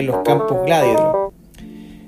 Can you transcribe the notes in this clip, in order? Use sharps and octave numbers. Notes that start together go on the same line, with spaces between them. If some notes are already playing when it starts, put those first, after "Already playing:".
F#2
A#2
A3
F#3
G3
D#4
G3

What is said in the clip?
en los campos gladiadros